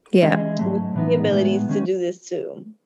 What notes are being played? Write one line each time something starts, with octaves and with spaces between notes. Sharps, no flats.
E3 G#3 C#4 G#4 D#5
G#2 F#3 A3
A2 E3 B3 D#4
A2 G#3 B3
D#3 G#3 C#4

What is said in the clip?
Yeah. We have the abilities to do this too.